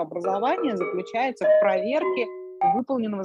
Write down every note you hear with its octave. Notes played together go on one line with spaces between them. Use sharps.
A#4
A#4
G#4
D#5
F#4
G5